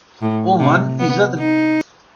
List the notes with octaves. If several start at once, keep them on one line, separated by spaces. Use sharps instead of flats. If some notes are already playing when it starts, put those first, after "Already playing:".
A2
C3
B3
D#4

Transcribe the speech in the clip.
ਉਹ ਮਨ, ਇੱਜ਼ਤ,